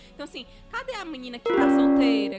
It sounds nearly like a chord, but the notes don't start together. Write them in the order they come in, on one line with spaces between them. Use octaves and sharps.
A#4 F4 G4 C#4 D5